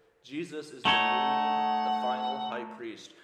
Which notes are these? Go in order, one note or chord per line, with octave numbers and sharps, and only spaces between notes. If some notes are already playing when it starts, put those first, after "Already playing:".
A3 D#4 C#5 F#5